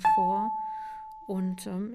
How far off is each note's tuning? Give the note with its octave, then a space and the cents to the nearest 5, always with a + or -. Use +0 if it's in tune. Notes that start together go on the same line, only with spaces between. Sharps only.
A5 -20